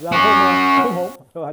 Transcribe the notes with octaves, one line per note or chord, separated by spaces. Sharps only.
C#4 F#4